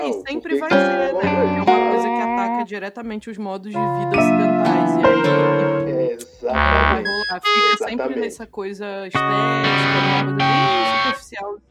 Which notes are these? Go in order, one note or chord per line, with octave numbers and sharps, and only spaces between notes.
G3 C4 C#4 F4 G5
F#2 D4
A#3 F#4
C#3 F4 B5
F#3 A#3 D4 E5 D#7
E3 B3 D4 A5
A#4 C5
D3 E4 A4 C#5
D2
G#6
G#4
C#3 F#4 D#5
G3 B3
C#5 G5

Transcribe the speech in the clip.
É, e sempre vai ser, né? Porque é uma fala... coisa que ataca diretamente os modos de vida ocidentais. E aí. É, exatamente. Aí não vai rolar. Fica exatamente. sempre nessa coisa estética, numa coisa bem superficial.